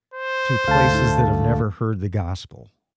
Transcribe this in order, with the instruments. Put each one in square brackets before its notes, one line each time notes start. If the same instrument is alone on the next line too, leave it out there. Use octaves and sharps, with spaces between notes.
[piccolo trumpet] C5
[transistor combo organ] D2 A3 [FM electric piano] F5 A5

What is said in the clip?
to places mm-hmm. that have never heard the gospel.